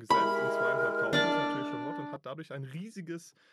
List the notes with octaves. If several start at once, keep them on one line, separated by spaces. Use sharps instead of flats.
G#3 E4 G4 A#4 B5
D4 D5 A5